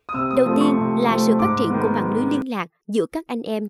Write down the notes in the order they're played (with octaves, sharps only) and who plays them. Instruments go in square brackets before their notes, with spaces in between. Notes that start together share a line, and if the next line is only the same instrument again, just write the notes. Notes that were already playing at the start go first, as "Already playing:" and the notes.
[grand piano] D#6
C3 E6
D#6
F3 A3 C4 D#6
C#6
C3
F3 A3 C4
G#2 D6
D#3 G#3 B3